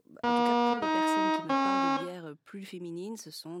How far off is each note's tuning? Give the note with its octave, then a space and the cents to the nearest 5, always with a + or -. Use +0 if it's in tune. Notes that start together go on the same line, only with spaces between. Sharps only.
A#3 +45
D#4 +20
C#4 -35